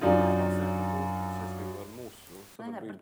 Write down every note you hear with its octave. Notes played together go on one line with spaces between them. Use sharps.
F#2 D4 D#4 F4